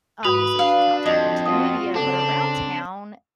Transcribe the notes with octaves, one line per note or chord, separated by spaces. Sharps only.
G#2 F#4 B4 D#6 F7
D4 F5
F2 D#5
C4 F4 F#4 D#6
C#3 C4 D4 A4